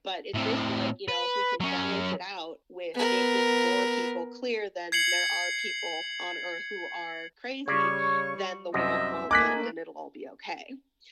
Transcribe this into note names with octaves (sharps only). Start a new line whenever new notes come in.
A2 C4
B4
F#3 C#4
B3 A#4
G#6 C7 C#7 F#7
C#3 G3 C#5 D5 C#6
C2 F#2 C3 C4 D#5 E5
A3 A#3 D#4 G#5 D6 F#6 B6